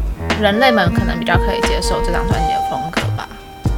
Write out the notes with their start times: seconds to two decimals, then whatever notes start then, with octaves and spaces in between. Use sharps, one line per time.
0.17 E2
0.54 D5
0.90 A#3
1.27 A#4
1.84 A#3
2.35 G5